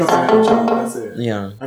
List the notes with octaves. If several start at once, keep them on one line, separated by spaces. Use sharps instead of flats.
F3
A3
A#3
A#3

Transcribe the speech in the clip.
up and have a child. That's it. Yeah, I